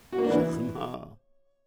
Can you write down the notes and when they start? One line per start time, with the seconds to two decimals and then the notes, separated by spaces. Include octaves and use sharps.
0.13 F#4
0.18 A#3
0.24 D4
0.30 E3